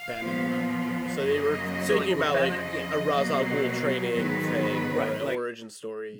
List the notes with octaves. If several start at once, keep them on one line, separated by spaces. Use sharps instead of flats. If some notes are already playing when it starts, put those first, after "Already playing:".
Already playing: F5
A#2 F3 B3
F#2 C#3 F#3 A#3 D#5
F2 C#3 F3 D#5
B2 F#3 A#3
G#2 D#3 F#3 B3 B4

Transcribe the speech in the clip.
Batman and Robin came out. so they were So, thinking with about Batman- like yeah. a Ra's al Ghul training thing or Right, an like, origin story.